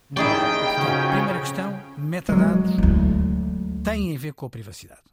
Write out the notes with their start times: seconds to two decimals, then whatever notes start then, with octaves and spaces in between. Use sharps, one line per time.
0.17 D#2 D#3 D#4 E4 G#4 D5 G5
0.77 F2 C#3 C#4 F#4
2.29 F#3 G#3
2.78 D2 E4